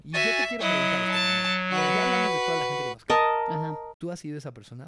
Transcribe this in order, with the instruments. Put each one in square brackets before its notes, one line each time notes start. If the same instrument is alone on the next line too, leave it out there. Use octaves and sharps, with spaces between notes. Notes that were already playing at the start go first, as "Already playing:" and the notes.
[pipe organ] F#4 G#5 A6 [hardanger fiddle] E5
[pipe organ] F#3 [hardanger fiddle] E4 D#5
[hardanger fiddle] A5
F#4 B4
[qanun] A#4 D#5 A5